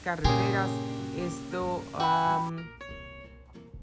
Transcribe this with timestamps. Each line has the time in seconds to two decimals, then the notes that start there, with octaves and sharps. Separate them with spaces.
0.24 A#2 C#3 G4 G#4 A#4 C6
2.00 F#4 G5 B5